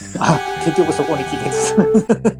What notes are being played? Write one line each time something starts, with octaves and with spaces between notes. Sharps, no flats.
G4 F#5 G#5
A4